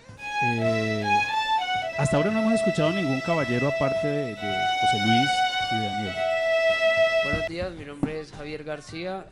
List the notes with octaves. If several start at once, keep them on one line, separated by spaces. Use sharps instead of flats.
G#5
E5
G#5
A5
F#5
E5
F#5
E5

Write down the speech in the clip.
Eh, hasta ahora no hemos escuchado ningún caballero aparte de José Luis y de Daniel. Buenos días, mi nombre es Javier García.